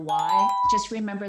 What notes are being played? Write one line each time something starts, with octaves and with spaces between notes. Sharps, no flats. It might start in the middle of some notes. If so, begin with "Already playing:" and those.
G#5
A5
B5
G5
B5